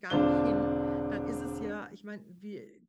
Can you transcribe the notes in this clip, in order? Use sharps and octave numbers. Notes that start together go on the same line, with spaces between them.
E1 D3 C4 D4 F4 G7